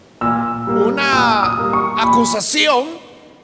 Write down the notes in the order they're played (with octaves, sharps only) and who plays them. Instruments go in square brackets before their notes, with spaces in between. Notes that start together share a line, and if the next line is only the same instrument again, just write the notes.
[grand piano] A#2 E6
G3 A#3
A#2 E6
D#6
G3 A#3
C#6
A#2 B5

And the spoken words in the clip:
Una acusación